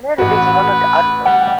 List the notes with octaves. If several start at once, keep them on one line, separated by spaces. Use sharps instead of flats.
A1 F#4 B4
G3 F#5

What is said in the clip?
るべきものであるのに、